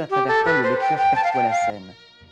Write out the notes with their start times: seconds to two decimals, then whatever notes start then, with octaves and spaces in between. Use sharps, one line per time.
0.10 G4
0.28 A4
0.45 B4
0.63 C5
0.80 G5
0.97 G5
1.15 A5
1.24 F5
1.33 G5
1.50 F5